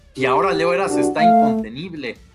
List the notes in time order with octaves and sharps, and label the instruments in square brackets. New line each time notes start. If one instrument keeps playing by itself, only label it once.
[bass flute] G4
[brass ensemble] C2 D4 F#4
[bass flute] A3 [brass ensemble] F5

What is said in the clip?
Y ahora Leo Eras está incontenible.